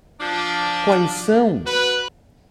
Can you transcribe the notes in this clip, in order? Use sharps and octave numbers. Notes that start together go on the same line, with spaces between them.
F3 D4
F#4 B4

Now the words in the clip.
Quais são